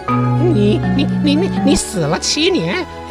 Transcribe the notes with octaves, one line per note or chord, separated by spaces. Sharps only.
B2 B3
F#3
G3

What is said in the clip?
你你你你你死了七年，